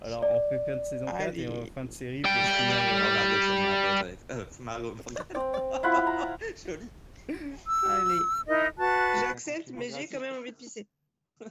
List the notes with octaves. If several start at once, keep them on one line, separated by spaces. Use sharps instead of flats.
D5
G3 G5
C4
E4 F4 F#5 B5
A#5
E6
D#4 E4 A#4 D#5
F#4 B4 A5 F#6